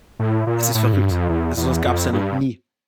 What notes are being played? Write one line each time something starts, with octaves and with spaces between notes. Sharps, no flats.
A2
A#2
A2
G2
F2
E2
E2
F2
G2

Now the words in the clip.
es ist verrückt. Also sowas gab es ja noch nie.